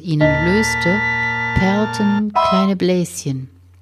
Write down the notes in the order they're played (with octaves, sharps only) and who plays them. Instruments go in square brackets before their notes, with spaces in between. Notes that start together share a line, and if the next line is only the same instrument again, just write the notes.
[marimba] D#2 D#5 [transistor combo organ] A#2 A5 F6 [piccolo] B6
[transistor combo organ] D#5 [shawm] E5 [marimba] F#5 B5 [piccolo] C6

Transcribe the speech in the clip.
ihnen löste, perlten kleine Bläschen